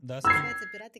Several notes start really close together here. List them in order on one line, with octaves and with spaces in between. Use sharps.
E6 G#6 C7